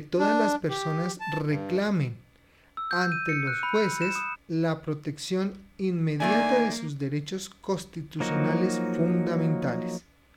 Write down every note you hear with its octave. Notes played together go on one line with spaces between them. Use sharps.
D4
G4
A5
G2
E6
G6
D#7
C#7
F#6
B5
E7
D#6
D#3 A3 A#3 D4 G#5
F3 F#3 A#3 D#4 F#4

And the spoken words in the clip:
todas las personas reclamen ante los jueces la protección inmediata de sus derechos constitucionales fundamentales,